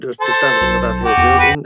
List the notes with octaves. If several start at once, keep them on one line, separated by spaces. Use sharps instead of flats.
A4 C5
B1
F#4 G4
E2
F#4 B4